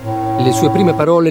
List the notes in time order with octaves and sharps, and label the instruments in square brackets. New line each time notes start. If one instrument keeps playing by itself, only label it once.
[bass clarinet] A2